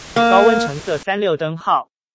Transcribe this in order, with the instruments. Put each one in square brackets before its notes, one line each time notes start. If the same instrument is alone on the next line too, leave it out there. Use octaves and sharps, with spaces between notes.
[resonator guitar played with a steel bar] A#3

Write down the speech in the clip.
高温橙色三六灯号；